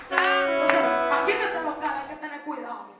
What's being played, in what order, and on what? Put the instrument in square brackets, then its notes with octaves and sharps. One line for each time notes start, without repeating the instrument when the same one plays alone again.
[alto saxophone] C#4 [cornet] F#4
[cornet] E4
[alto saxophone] B3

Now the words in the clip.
Santo. Entonces, aquí en este local hay que tener cuidado.